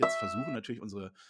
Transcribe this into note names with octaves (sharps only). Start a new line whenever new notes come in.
E5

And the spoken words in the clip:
Jetzt versuchen natürlich unsere,